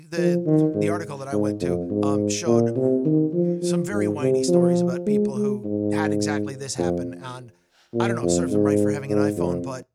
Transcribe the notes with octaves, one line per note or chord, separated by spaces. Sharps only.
F3
D#3
G#2
G#2
F2
G#2
A#2
C3
D#3
F3
F3
G#2
C3
F3
G#3
G#3
G#2
F2
A#2
F2
G#2
G#2
F2